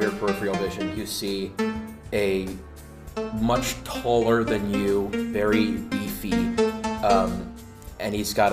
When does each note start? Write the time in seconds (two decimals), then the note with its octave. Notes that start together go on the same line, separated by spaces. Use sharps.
0.01 G3 G4
0.28 G3 G4
0.53 F3 F4
0.80 D#4
1.59 A3 A4
3.17 A3 A4
3.56 C4 C5
3.95 C4 C5
4.21 A#3 A#4
4.47 D4 D5
4.73 C4 C5
5.13 A#3 A#4
5.52 A#3 A#4
5.92 C4 C5
6.31 A#3 A#4
6.57 A3 A4
6.84 A3 A4
7.10 A#3 A#4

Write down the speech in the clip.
your peripheral vision, you see a much taller than you, very beefy, um, and he's got